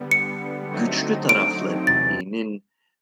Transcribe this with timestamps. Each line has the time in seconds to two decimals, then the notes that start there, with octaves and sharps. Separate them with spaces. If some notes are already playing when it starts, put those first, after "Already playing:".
Already playing: D3 G3 B3
0.11 C#7
0.70 D3 F#3 A3 C4 D#4
1.29 D7
1.87 E2 C3 E3 A6